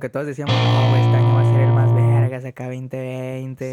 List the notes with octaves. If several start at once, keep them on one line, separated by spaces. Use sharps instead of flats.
A#2 C5